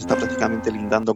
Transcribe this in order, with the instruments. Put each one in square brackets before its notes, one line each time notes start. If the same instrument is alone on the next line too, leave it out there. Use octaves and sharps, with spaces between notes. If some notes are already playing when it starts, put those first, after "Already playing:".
Already playing: [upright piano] F2
[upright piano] E2 [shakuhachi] C5